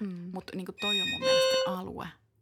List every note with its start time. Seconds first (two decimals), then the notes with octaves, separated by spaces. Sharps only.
0.79 A#6 D#7
1.22 C5 F#6